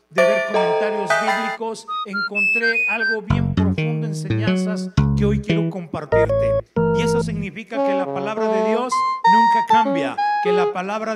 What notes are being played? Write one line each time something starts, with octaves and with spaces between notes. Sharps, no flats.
C5 E5 D6 A6 D7
A4 D#5 G5 A#5
E5 G#5 D#6 F#6 G6 B6
G5 B5 A6 C7
D#6
F6
E7
G6
D#7
G6
F#1
F#2
D#3
A2
F#3
C#2
E3
A1 A#4 D#5
C#5
G1 E3 A3 A#4
C#4
C#3
A3
C6
A#5
A5
C#4
G#5
G#4